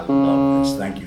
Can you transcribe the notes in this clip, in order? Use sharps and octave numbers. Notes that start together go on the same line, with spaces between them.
C#3